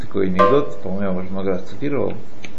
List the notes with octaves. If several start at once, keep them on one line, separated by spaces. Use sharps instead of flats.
F4 B4 D5 D#5 C6 D6